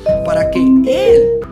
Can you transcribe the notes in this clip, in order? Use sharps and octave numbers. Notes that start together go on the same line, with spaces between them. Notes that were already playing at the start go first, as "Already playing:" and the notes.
D#5
C4
C5
A#4